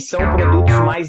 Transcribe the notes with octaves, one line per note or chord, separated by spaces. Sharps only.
D2
F2
A#2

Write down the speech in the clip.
são produtos mais